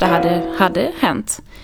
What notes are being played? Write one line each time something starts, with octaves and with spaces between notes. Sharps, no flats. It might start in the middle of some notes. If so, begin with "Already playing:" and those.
E4 F#4 B4 C#5 F5